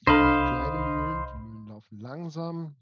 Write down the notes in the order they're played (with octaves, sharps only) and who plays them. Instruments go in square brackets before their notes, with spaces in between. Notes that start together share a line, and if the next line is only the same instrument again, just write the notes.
[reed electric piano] C2 B5 [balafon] D4 A4 [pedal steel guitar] C5 D#5 F5